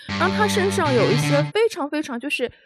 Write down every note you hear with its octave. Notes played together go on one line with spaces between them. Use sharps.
G2
B2
C#3
D3
D3